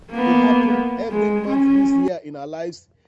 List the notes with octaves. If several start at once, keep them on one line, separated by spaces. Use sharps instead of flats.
A#3 B3
G#3
C#4